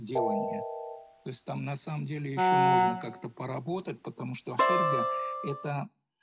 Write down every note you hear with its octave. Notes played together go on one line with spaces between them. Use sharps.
A#4 B4 D#5 E5 G5 A5
F#3
C5 D5 E5